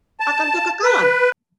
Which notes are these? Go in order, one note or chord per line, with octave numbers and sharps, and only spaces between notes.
A5
B4